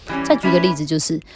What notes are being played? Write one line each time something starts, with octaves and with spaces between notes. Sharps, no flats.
E3 G3 C#4
G3 C#4 E4 B4